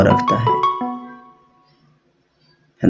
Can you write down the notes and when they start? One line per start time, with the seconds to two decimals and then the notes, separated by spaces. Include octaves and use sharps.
0.10 B3 B5
0.28 C#6
0.47 F#4 A4 B5
0.63 C#6
0.81 B3